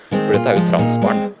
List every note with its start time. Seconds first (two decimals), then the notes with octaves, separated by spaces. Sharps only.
0.11 D#3 G#3 C4
0.34 A#2 F4
0.56 F3 G#3
0.79 A#2 D#4
1.02 G#3 C4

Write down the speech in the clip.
For dette er jo transbarn.